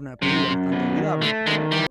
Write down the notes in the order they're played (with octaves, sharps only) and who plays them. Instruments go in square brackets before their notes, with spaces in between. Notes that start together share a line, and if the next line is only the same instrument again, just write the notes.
[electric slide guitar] F#2 [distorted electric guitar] C3
[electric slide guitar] F#2
B3
D#3
[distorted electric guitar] D3 [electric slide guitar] A3
[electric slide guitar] D#3 [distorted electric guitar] G#3
[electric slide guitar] E3 [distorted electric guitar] G3